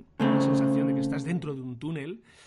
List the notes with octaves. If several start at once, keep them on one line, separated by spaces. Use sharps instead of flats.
C#3 A3 C4